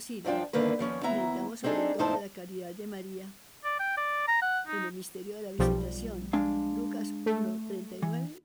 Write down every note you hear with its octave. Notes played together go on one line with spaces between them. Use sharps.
F#2 F3 D4 F4 G5
E2 G2 D3 D#3 A#3 B4
D#2 F3 C#4
D#2 B3 E4 E5 A#5
C4 D4 D#4 G#4 A4
E2 G#2 D#4 E4 C5 A5
D5
G5
D5
A#5
F#5
D#4
B1 F3 G3
G#3 D4 F5
A3
E3